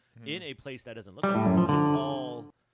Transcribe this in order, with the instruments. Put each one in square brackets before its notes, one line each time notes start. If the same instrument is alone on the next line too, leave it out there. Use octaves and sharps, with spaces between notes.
[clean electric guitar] G3
A2
F#2
F3
D3